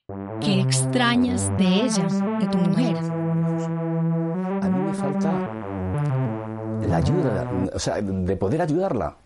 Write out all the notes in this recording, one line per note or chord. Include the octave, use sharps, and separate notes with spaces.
G2
A2
D3
C3
F#2
F#2
G2
F#3
A3
G3
G3
A3
G3
E3
F#3
G3
G3
F#3
G3
G3
G3
F#3
A2
G2
F#2
D3
C3
A2
E3
C3
D3
C3
B2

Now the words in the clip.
¿Qué extrañas de ella, de tu mujer? A mí me falta la ayuda, o sea, de poder ayudarla.